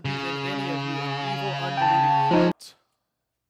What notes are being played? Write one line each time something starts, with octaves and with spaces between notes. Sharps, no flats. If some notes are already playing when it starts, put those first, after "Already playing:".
C#3
G5 A5
F3 G#3 C#4 D#4